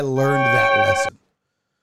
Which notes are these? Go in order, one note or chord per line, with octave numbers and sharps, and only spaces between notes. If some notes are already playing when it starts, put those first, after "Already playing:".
C#5 G5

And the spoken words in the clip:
learned that lesson.